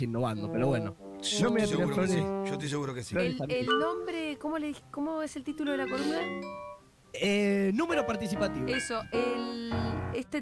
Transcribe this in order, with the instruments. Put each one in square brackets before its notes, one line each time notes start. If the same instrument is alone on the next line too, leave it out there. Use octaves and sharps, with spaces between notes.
[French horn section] E3
G2
G#3
G3
[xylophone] A4 D6 F#6 F#7
[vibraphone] D#4
F#4
G3 C4 G4 A4
F#4 A#4 F#5
G3 C#4 F4 C#5
D5 B5 C#6
[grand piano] A#4 D5 F#5
C#2 D#4
G6 G#6 C#7 D7 F7
A#3 C#4 F#4 A#4
F#1 B1 F#2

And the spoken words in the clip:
innovando, pero bueno. Yo No me estoy seguro que sí. Yo estoy seguro que sí. El, nombre, ¿cómo, le, ¿cómo es el título de la columna? Eh, número participativo. Eso, el, este